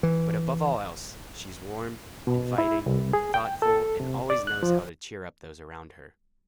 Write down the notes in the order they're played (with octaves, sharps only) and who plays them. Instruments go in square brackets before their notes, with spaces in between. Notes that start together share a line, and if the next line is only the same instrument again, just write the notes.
[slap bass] E3
[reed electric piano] B2
E4
C2
G#4
G5
A4
C3
D5
F#6
F3